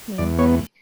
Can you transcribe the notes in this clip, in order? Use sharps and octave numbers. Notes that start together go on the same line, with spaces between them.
E2 D5
B3 C#5